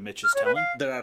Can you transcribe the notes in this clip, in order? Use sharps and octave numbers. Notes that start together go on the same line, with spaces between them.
F6
C#5
B4
F5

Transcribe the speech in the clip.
Mitch's telling. There are